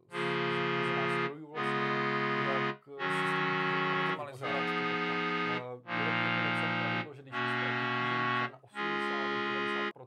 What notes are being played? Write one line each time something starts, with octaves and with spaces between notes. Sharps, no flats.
C#3 F3 A#3 F4 G#4
C#3 G#3 B3 F4 G#4
D#3 F#3 C#4 F#4
F3 B3 D#4 G#4
A#2 F3 A#3 D#4
B2 A#3 C#4 F#4
G#3 C#4 F4 G#4